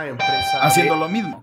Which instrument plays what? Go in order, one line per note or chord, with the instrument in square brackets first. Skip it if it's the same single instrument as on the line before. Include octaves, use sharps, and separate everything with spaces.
[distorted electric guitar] G5